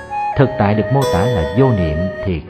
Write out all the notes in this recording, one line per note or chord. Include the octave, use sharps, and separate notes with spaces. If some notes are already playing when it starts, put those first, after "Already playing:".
Already playing: C#5
G#5
D#5
B4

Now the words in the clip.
Thực tại được mô tả là vô niệm thì